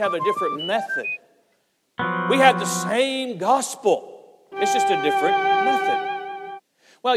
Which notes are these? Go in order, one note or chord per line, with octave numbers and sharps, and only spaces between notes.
D6
C6
D6
F#7
G5
G6
D#7
F3 F#3 B3
G4 G5